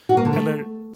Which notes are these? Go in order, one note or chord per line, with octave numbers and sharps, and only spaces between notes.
F#4
A#3
D3
A3